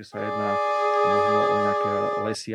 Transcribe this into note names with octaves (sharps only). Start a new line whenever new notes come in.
G#4 D5